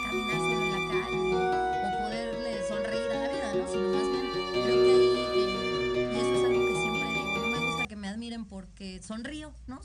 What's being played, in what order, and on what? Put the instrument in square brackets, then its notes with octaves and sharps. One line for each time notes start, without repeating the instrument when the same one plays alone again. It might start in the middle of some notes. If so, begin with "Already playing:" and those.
Already playing: [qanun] B3 [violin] D6
[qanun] F#4
E3
B4
B3
F#4
E3
[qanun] A#3 [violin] F#5
[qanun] E4
B4
A#3
[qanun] A#3 [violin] C#5
[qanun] E4
B4
A#3
A#4
C#4
G4
F#3
[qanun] A#4 [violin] D5
[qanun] C#4
G4
F#3
B2
A#3
E4
B2
B2
A#3
E4
B2
[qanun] C#4 [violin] C#6
[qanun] G3
[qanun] A#3 [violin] D6
[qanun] E3
C#4
G3
A#3
E3